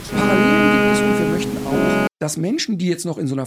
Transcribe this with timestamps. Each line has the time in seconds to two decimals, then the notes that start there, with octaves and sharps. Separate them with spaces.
0.12 C3 D#3 G3 G#3 B3 D#4
1.72 C#3 F#3 G#3 B3 E4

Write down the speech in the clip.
es. Parallelen gibt es und wir möchten auch, dass Menschen, die jetzt noch in so einer